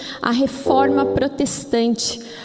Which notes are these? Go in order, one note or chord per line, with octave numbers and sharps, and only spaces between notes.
F2
G2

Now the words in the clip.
a reforma protestante